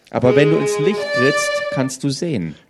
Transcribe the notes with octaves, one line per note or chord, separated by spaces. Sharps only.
G#3
G#3
D5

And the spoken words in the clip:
Aber wenn du ins Licht trittst, kannst du sehen.